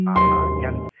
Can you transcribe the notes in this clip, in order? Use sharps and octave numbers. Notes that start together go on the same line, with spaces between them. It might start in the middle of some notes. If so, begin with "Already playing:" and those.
Already playing: F#3
D#2 C6
D#2
A2